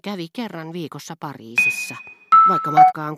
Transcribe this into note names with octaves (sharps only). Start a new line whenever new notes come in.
D#7
E6
F#5